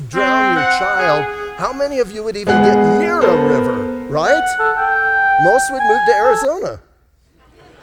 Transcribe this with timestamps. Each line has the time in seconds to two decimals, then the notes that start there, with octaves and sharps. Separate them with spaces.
0.15 C4
0.56 F#5
0.98 G#4
2.47 G#3 B3 G#4 F#5 F#6
3.21 B3 A4 A#4 C5
4.27 F#5
4.60 A4
4.78 G5
5.80 G#5
6.24 A4